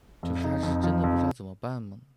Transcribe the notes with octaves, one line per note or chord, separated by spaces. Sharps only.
F2
D#4
F2
F3
F2